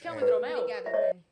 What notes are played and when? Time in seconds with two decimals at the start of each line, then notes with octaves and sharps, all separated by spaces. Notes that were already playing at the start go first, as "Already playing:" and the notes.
0.22 B4
0.58 A#4
0.86 E5
0.94 C#5 D#5